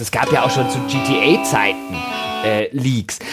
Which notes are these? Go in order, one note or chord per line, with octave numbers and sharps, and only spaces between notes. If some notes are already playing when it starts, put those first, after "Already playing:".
C#4 B4
G#2 G5
E4 G4
B3
A3 F#4